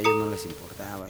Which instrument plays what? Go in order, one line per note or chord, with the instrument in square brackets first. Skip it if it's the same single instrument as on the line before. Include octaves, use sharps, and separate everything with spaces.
[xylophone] A4 A#5 D#6 C#7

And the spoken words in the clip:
a ellos no les importaba